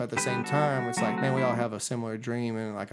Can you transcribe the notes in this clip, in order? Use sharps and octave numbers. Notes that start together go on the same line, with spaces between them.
D3 G3 B3 G4 B4
F#4 A4
F#4
F#3 A3 C4 F#4
F#4
E4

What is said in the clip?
at the same time, it's like, man, we all have a similar dream, and like